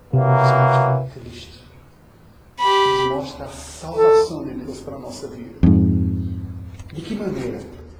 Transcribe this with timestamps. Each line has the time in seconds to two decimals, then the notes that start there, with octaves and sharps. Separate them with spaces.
0.13 C3 E3 F#3 A#3
2.59 G4 B5
3.95 A4
5.63 F2 G#2